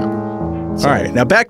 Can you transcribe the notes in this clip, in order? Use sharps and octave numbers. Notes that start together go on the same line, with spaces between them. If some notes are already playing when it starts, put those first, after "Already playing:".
Already playing: A2 G#3
A2
E2
G#3
C#4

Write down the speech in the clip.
know, All right, now back